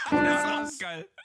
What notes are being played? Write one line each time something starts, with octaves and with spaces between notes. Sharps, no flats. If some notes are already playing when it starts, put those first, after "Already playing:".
D4